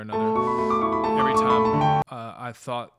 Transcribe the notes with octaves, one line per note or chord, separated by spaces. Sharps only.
A3 A5
B2 C#6
B5
A3 B5
D6
E4 C#6
B5
A3 A5
D6
A3
C#6
A3 B5
A5
D3
G5